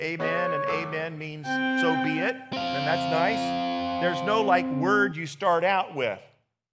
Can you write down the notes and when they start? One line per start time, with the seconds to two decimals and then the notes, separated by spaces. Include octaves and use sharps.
0.20 B3 G#4 C#5 D#5
0.67 F#2 A3 D6
1.46 C4 G5
2.53 C4 F5